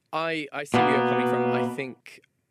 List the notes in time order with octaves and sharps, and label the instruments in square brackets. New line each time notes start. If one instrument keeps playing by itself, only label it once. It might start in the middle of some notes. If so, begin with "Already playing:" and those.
[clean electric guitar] B2 A#3 B3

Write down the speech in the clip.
I, I see where you're coming from. I think